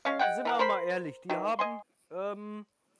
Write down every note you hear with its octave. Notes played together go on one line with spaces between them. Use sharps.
G#3 C#4 F5
G#3 C4 F#5 G5
E3 A#4 F#5
A#4 C5 B5 C6
D#3 E3
D#5 G#5 C6